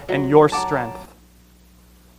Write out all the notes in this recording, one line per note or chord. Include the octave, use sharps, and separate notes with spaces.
F#3
C#5 F#5 A5 A#5 D6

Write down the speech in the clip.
and your strength.